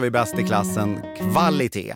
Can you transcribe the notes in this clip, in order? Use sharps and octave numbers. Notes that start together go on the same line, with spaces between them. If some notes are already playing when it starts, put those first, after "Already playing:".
D#4
F#3
F#3
G#2
D#4
D#4
F#3
F#3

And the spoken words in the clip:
vi bäst i klassen kvalitet.